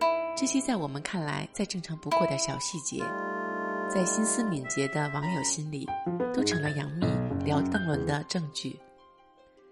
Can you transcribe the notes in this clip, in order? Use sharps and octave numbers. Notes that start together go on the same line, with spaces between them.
E4
E4
G3 A3 D#4 F4
E5
F#2 C#4 A#5 B5
G5
F3
B3
G#2
G#6
A6
B1
F#1
F#2
G6
E2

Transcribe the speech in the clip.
这些在我们看来再正常不过的小细节，在心思敏捷的网友心里，都成了杨幂聊邓伦的证据。